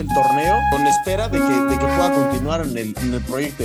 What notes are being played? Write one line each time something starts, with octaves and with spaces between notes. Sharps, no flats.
G#5
C#4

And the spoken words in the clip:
el torneo con espera de que, de que pueda continuar en el, en el proyecto